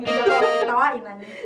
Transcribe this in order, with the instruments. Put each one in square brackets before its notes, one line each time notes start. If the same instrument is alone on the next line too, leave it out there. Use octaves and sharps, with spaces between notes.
[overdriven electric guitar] A#3 [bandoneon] D#5
[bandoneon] F5
D#5